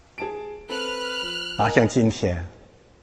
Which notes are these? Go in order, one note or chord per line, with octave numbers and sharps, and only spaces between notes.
G#4 A5 D7
C4 A4 B4 F6 F#6
F3
A#4 D#5 G#5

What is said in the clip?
哪像今天，